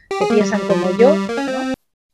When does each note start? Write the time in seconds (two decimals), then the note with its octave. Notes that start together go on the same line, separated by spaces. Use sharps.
0.11 G4
0.21 G#4
0.30 A#3
0.41 G3
0.55 G3
0.70 F3
0.84 G3
1.00 G3
1.29 A#3
1.37 C#4
1.48 C4